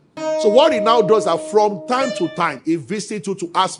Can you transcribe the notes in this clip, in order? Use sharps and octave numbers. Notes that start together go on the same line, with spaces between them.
D#4
D5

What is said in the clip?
So what he now does is from time to time, he visits you to ask